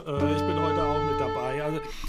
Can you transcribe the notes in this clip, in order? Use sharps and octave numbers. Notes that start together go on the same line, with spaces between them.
F#2 D4 A4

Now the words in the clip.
Äh, ich bin heute auch mit dabei. Also